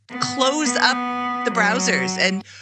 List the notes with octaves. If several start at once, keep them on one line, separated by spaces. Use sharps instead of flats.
B3
B3
F#3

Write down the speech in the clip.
close up the browsers and